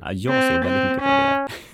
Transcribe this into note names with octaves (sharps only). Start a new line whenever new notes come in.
C4
C4
C#4